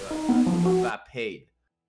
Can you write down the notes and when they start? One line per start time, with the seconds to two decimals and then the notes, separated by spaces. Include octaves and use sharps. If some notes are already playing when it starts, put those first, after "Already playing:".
0.11 D#4
0.29 B3
0.47 F3
0.65 F#4